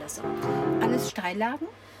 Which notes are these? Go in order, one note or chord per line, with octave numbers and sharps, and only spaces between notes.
D2 F4 G4
C#3 F3 G#3
D2 E4 F#4
C#3 F3 G#3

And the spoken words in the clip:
der Saar. Alles Steillagen?